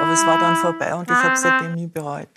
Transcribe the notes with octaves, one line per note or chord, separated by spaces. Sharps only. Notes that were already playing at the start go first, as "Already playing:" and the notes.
Already playing: E4
B3
C4
C4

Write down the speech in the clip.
Aber es war dann vorbei und ich habe seitdem nie bereut.